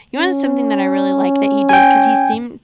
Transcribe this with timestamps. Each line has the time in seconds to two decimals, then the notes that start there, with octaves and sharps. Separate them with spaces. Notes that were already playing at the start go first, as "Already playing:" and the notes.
0.16 C#4
1.69 G5 G#5